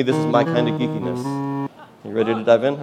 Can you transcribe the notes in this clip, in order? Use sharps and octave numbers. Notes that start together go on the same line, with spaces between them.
D#3
C#3
E3
D#3
D#3
B2
C#3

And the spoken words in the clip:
This is my kind of geekiness. You ready to dive in?